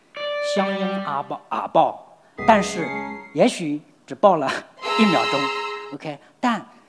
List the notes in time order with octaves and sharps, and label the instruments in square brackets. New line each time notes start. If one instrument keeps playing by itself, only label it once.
[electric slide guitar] D5
G3
[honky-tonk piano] C#2 [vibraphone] F#3 [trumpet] D#6 [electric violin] C7
[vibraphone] G#3 A5 A#5 [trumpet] C#4
[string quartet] G#4 A#5 [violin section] C6 E6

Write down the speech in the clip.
相拥而抱而抱，但是也许只抱了一秒钟。OK，但